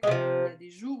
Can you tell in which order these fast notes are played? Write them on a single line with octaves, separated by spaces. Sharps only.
G#3 C3 F3